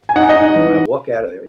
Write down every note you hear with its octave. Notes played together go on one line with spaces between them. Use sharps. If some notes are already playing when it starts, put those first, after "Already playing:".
G#5
D#4 F#5
D#5
D#4
E3